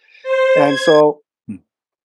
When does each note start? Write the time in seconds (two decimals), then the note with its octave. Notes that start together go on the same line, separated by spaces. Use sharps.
0.23 C5
0.65 G#6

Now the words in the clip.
and so hmm.